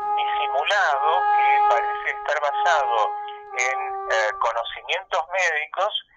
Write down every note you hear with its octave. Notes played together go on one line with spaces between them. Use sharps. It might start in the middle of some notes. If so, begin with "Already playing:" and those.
Already playing: G#4
G#4
G#4
G4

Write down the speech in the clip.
disimulado que parece estar basado en eh, conocimientos médicos